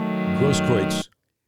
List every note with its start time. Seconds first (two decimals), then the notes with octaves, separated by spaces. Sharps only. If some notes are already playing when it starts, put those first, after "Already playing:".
Already playing: D#3 F#3 A3
0.26 F#2
0.69 D#4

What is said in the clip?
Grosskreutz